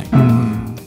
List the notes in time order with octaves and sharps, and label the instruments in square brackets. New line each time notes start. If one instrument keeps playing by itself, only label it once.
[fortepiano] F2 G#2 E5